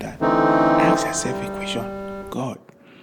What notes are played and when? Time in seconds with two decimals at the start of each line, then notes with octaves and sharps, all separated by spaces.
0.21 D3 E3 A3 C4 D#4
1.23 G3